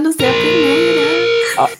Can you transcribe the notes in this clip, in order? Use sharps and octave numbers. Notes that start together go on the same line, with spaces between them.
A#4 C5